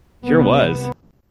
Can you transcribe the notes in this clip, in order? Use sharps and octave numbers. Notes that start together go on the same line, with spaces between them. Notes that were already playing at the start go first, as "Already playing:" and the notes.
C2 C3 B3
B3